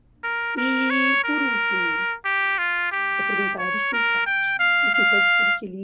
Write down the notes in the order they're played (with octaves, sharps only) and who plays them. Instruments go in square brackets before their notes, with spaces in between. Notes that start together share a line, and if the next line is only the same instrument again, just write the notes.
[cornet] A#4
A#4
C#5
A#4
G4
F4
G4
C#5
A#4
G5
F5
F5